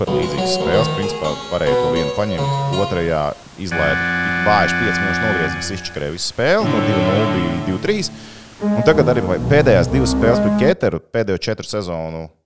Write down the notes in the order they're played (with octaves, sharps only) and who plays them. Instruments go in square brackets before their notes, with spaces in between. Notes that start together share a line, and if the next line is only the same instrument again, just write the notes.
[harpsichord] B1
G#3
F#3
D2
D#3
G#4
C#4
B2
C#5
C#3
F4
[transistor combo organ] F2 D5 F#5 G#5
[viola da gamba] A2 D3
[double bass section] G#3
D#2
B1
C2
G#3